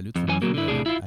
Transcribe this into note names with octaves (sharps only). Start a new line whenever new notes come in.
F2
F#2 E3 C#4 G#5
B2 F#3 A#3
D3 E4
A2 C3 D4 G#4
E4 F4